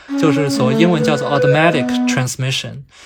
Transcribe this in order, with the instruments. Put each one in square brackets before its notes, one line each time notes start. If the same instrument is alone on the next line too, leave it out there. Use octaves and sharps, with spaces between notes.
[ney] C#4
A3
B4
D#5
B3